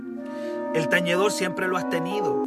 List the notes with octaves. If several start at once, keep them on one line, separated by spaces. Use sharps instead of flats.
D#4 D5
C#4 F#4 B4
D#4 G#4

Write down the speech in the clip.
El tañedor siempre lo has tenido.